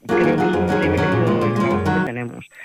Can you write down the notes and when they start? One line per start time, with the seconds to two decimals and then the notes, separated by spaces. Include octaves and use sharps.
0.09 F#3 A#3 F4 G#4
0.23 D#3
0.38 F#3 A#3 F4 G#4
0.53 F2
0.68 D#3 F#3 C#4 G#4
0.82 F2
0.97 D#3 F#3 C#4 G#4
1.12 A#2
1.27 F3 G#3
1.41 A#2
1.56 F3 G#3
1.70 F#2
1.86 D#3 F#3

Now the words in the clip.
creo que es un privilegio el trabajo que tenemos.